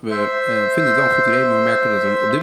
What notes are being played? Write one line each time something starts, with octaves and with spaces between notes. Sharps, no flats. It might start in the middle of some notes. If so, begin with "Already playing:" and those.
C5 E5